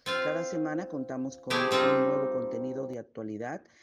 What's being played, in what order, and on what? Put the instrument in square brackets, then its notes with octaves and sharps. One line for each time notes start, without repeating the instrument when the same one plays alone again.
[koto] C4 F4 F5
A3 C4 E4 G4 G#4
G3 C4 D#4 F4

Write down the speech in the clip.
Cada semana contamos con un nuevo contenido de actualidad